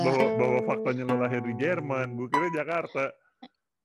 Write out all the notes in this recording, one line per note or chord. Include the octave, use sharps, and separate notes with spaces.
A3
B2
B5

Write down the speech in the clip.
bahwa, bahwa faktanya lo lahir di Jerman. Gue kira Jakarta.